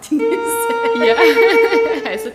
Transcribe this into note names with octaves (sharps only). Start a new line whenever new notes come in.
A#4
A4